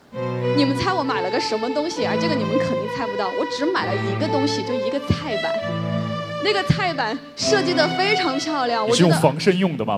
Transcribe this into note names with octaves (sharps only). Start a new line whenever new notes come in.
B2 F#3 C5
B4
B4
A4
A2 E3 B4
C5
B4
A2 F#3 G4
A4
C5
D5
E5
A2 E3 D5
C3 E3 E5
F#5
F#5
E5
C5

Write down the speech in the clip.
你们猜我买了个什么东西？啊这个你们肯定猜不到，我只买了一个东西，就一个菜板，那个菜板设计的非常漂亮。你是用防身用的吗？